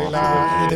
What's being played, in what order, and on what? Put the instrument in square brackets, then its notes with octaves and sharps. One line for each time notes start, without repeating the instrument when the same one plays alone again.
[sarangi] E3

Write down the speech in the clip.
de, la, de,